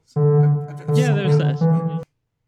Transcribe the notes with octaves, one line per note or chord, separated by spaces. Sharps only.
D3
D3
D3
E3